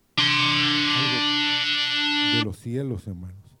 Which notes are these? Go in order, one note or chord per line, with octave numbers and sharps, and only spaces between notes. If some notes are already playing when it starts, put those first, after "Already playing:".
D4 C6